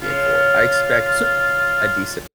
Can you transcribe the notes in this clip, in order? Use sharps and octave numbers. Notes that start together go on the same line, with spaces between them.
C#3 F4